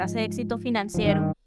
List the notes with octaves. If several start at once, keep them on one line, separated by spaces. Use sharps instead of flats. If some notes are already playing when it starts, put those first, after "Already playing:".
Already playing: G#2 F3 G#3
F3
G2 D#3 G3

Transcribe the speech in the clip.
a ese éxito financiero?